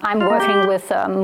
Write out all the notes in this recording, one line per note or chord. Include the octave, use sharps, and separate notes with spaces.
F4
A#3
G4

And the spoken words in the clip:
I'm working with um,